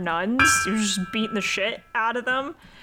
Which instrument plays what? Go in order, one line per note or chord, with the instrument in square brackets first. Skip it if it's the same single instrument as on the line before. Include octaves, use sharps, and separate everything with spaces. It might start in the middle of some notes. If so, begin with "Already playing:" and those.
[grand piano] E6 G6 G#6 D7 F7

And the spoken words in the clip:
nuns. He was just beating the shit out of them.